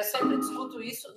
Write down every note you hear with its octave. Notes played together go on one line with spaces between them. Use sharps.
E6
C4 D#4 G#4 D#6